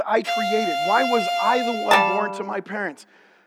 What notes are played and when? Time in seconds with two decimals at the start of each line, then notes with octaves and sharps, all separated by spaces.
0.24 F5
1.91 G3 A5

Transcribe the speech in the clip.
I created? Why was I the one born to my parents?